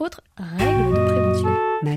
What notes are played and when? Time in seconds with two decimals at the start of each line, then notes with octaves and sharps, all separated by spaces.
0.59 G#1 F#4 G5
0.76 B1
0.92 F#2 A#2 D#5
1.44 A4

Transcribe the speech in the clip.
autres règles de prévention. Ma